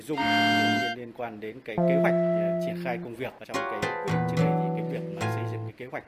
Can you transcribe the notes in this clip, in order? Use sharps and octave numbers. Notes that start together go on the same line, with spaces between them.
A2 D4 F5 A#5 G6
F3 E5
F4 G4 A#4 C#5 F5 F#5
G#4 B4 C5 F5 G5 A5
E2 A#2 B4
E3 F#3 D4
A2 F4 F5 G#5